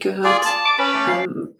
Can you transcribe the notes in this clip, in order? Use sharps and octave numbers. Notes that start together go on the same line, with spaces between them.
F4 G#4 D5
A5
D6
C#4 B4
A3
F5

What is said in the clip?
gehört. Ähm,